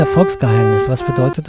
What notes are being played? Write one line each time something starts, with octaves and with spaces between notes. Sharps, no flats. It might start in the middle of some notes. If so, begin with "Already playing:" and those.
Already playing: G4
G4
F4